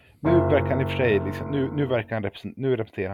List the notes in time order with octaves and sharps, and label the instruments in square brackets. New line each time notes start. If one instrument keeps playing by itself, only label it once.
[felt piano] F#1 F4 E5